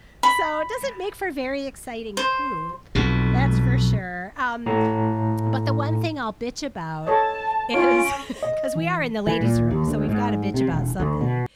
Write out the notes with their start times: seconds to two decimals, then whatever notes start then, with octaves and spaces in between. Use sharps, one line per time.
0.23 B5
2.17 C5
2.95 B1 F2 B2
4.66 A2 A#5
7.07 A4 C#5 D#5 A5
7.74 C#4 F4 C#5 D7
8.43 D#5
8.75 E3
9.27 E3
9.40 A#2
9.71 D#2
9.88 D2
10.09 G#2
10.54 C3
10.72 E1
11.00 D2
11.21 B2